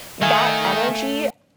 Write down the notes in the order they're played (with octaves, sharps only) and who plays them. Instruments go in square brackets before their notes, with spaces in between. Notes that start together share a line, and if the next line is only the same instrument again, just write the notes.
[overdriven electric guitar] D#3 [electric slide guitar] A3 [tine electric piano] E5 F5 G#5